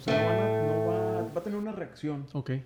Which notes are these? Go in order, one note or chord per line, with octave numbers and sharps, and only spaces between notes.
A2 A3